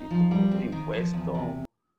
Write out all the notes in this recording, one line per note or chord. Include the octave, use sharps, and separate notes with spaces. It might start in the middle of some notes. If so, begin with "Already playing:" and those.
Already playing: D#4
F3
G3
C4
D#3
F3
E2
C3